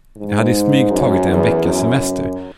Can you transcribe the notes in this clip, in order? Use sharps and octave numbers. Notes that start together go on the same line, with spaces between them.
G#2
F#2
E2
F#2